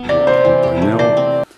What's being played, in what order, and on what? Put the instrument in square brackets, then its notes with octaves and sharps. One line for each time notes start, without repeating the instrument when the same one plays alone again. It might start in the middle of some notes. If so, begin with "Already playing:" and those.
Already playing: [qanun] B3
[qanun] C3 [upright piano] D5
[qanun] C3 [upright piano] C5
[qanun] E3
G4
A3
[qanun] C5 [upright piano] D5
[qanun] C4